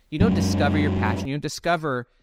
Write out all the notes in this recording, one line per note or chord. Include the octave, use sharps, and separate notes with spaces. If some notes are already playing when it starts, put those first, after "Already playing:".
F#2 F#3 G#3 C#4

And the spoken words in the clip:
You don't discover your passion, you don't discover